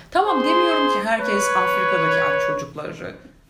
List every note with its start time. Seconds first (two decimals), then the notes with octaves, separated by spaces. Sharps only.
0.27 G#4 C5 C6
1.20 B4 C#5